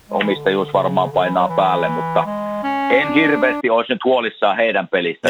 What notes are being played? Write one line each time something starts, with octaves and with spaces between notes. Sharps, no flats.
G#3
E3
D3
C#3
D3
E3
F#3
E3
G#3
C#4
D4